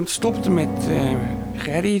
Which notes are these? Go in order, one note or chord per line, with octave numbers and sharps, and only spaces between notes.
B1 G2 G#3 A#3 B3 C#4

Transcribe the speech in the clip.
het stopte met eh Gerry,